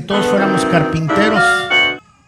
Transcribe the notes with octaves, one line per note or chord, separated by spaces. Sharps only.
D3 G#3 A3 B3
D2 D#3 E3 C4
G#2 C3 A#3 D4 E4
F#4 D5 F5
D2 B2 F#4 C5 F#5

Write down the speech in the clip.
todos fuéramos carpinteros.